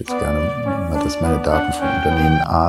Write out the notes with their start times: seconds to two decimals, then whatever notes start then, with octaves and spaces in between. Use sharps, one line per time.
0.09 B3 D5
0.66 C#4
0.94 D4 D5
1.23 B3
1.51 D4 F#5
1.81 C#4 G5
2.09 B3